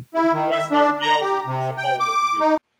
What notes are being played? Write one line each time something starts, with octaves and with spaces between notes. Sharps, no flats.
E4
D#3
E5
D4
A#5
G4
C3
G5
D6
D#4